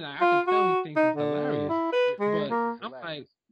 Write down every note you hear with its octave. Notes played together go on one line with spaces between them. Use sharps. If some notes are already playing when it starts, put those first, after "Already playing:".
F4
F#4
D#4
D3
E4
B4
G#3
A#3